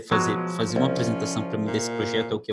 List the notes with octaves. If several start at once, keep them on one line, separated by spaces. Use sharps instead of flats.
B2 F3 F#3 G#3
C2 C#4
A#2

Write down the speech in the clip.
fazer, fazer uma apresentação para mim desse projeto, é o que,